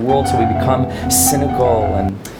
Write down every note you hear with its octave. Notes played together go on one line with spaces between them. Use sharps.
F#1 E2 C#3 G5
F#5
F5
E2 B2 G#3 E5
F1 E2 C3 F#5
G5
F1 F2 C3 F#5
E5
F5